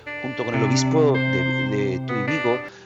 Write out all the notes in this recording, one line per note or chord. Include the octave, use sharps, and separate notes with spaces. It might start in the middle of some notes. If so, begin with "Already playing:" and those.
D4
C3
C5
B3
D4